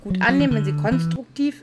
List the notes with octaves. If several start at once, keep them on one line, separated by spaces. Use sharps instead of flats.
F#3
F#3
E3
D3
E3